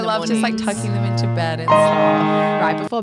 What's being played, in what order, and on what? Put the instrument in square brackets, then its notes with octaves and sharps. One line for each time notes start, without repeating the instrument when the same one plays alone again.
[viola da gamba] A3
A#2
[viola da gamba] D#3 G#3 D#4 [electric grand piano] D#5 A#5 C6